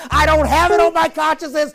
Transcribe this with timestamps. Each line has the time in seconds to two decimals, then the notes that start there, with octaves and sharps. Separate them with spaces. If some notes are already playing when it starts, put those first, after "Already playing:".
0.12 C#2
0.70 G#4